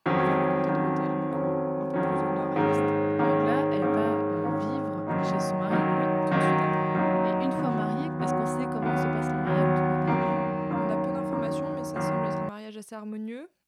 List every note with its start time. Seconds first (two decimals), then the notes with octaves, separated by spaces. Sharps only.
0.06 F2 D#3 F#3 C#4
0.69 F2 D#3 F#3 C#4
1.31 F2 D#3 F#3 C#4
1.94 F2 D#3 F#3 C#4
2.56 G#2 D#3 A#3 C#4
3.19 G#2 D#3 A#3 C#4
3.82 G#2 D#3 A#3 C#4
4.44 G#2 D#3 A#3 C#4
5.07 F#2 D#3 F#3 A#3 D#4
5.70 F#2 D#3 F#3 A#3 D#4
6.31 F#2 D#3 F#3 A#3 D#4
6.95 F#2 D#3 F#3 A#3 D#4
7.57 D#2 D#3 F#3 B3
8.19 D#2 D#3 F#3 B3
8.82 D#2 D#3 F#3 B3
9.45 D#2 D#3 F#3 B3
10.07 F#2 D#3 A#3
10.70 F#2 D#3 A#3
11.32 F#2 D#3 A#3
11.96 F#2 D#3 A#3